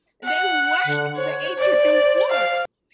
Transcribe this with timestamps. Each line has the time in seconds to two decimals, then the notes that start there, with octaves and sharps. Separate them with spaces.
0.24 F#5
0.86 D3
1.16 C5 C#5
1.59 D5
2.31 F5